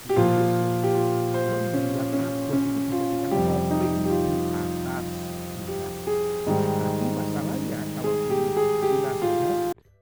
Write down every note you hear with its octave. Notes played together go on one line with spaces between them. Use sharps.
G4
A#2 F3 F4
G4
F4
C5
C#4
C#4
C#4
F4
F2 C3 G3 G4
D#4
G4
F4
G4
G#4
G#2 D#3 G3
G#4
G4
G#4
G4
F4